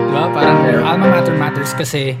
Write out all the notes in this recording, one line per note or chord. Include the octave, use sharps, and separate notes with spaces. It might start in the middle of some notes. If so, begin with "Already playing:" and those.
Already playing: A#2 G3 A#3 F4 A#4
D#3 G3 A#3 D#4
C3 G3 C4